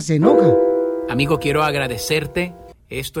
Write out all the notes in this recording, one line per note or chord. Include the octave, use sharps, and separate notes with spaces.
E4 F4 G4 A#4 B4